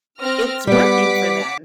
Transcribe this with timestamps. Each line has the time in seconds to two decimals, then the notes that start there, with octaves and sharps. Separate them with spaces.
0.20 C4 F6 A#6
0.67 G3 B3 F#5 D6 B6